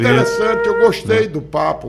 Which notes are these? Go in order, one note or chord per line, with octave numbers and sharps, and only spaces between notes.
G#4
A#4